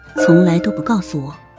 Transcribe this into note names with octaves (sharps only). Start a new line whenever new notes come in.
D#4 C5 D#5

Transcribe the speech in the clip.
从来都不告诉我，